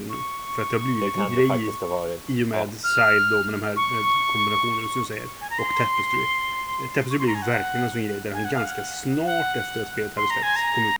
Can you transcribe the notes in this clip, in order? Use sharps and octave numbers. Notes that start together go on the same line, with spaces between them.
C#6
F6
C#6
G#5
A#5
C6
C#6
C6
A#5
G#5
F#5
G#5
F#5
F5
F#5
F#5
C6
A#5
G#5
A#5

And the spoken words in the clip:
det nu. För att det har Det blivit en det grej ha varit. i och med Ja. Side då med de här eh, kombinationerna som du säger. Och Tapestry. Tapestry blev ju verkligen en sån grej där han ganska snart efter att spelet hade släppts kom ut